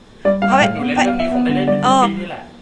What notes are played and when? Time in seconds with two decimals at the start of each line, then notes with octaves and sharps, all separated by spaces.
0.25 G3 D5
0.42 G3 F5
0.52 G5
0.61 A2 F5
0.78 B3
0.96 B3 G5
1.08 F5
1.14 B3
1.20 E5
1.31 B3
1.49 D3
1.67 G3 D5
1.85 G3
2.03 G3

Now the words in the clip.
เพราะถ้าหนูเล่นเรื่องนี้คงได้เล่นเป็นเอมูปี้นี่แหละ